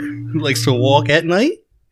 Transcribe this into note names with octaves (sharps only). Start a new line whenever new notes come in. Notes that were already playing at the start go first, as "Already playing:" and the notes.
Already playing: D4
A#2
D4
A#2
D4